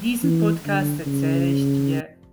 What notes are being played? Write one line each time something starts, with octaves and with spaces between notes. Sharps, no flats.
E3
D3
C#3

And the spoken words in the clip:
diesem Podcast erzähle ich dir,